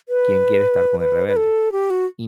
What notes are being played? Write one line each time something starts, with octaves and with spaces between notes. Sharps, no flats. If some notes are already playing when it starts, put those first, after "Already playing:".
B4
B4
B4
A4
G4
F#4